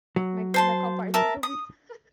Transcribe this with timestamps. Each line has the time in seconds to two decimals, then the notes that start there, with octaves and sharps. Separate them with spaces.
0.16 F#3
0.54 C5 A5 C6
1.14 A#4 E5 A5
1.43 D#6